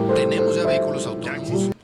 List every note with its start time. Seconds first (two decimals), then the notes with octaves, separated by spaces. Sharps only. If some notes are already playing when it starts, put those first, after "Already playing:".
Already playing: A2 G3 G4 A#4
0.09 A4 C5
0.37 A4 C5
0.64 C5 E5
1.48 A#2 G3